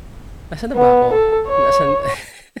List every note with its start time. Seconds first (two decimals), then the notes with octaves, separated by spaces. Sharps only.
0.76 B3
1.13 A4
1.48 C#5